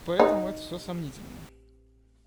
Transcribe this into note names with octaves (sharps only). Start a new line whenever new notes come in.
D#4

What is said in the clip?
поэтому это все сомнительно.